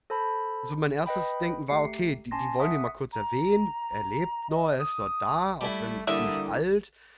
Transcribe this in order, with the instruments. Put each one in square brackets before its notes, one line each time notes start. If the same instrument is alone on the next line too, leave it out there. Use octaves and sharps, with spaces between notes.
[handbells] A4 C5 A5 B5
B4 D#5 G5 B5
A3 G4 C7 C#7
C#4 G#5 A5 C6 A#6
E5 F#5 D#6
[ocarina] A#5
D#5
D#6
[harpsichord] G3 E4 [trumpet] A3
[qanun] D3 A#3 E4 [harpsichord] G3 [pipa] E5 [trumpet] D#6